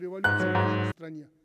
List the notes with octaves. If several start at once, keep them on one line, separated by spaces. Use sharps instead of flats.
G#2 F#6
F#3
G#2